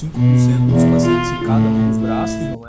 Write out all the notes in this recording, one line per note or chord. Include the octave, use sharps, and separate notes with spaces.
B2
E2
F4
A2
E4